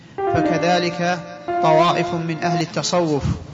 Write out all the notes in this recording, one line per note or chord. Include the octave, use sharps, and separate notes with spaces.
G4
F4
D#4
D4
F4
F4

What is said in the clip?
فكذلك طوائف من أهل التصوف